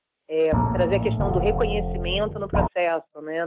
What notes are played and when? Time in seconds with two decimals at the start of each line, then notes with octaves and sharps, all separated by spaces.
0.52 A#1 A2 A#3
1.19 F1 D3
2.53 D#1 A#1 B2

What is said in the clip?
É, trazer a questão do reconhecimento no processo, né?